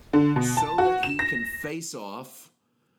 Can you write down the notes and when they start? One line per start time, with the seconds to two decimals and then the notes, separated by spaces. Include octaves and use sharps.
0.13 D3
0.36 B2
0.57 A5
0.78 F#4
1.03 E7
1.19 A#6